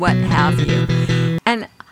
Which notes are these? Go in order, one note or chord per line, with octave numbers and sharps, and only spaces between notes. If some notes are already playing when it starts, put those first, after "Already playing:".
B2 F#3
B2 F#3
F3
B2
D#3
B2 E3
B2 E3
B2 E3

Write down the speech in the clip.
what have you. And